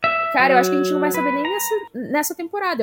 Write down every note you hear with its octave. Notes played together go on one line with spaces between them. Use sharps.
E5
F#3
B4
A#5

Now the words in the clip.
cara, eu acho que a gente não vai saber nem nessa, nessa temporada.